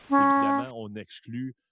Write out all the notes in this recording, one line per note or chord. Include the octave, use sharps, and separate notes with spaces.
C#4